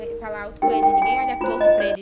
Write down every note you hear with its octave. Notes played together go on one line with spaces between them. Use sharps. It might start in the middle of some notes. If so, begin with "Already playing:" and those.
Already playing: D#4 A#4
D#4 G4 A#4 G5
G5
G#5
F4 C5 A#5
D#5
D5